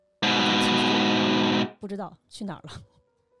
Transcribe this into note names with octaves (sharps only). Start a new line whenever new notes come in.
G#2 B2